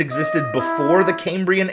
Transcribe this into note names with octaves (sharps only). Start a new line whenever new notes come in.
D#5
E4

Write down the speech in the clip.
existed before the Cambrian